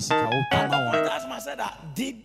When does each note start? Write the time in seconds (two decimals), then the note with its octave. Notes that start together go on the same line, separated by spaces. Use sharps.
0.11 D#3 A5
0.32 G#5
0.51 G#3 C#4 F#5
0.73 F5
0.93 D#3 E5